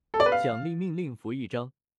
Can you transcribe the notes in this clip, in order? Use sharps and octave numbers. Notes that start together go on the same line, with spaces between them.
A4
D5
B4
F5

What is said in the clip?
奖励命令符一张，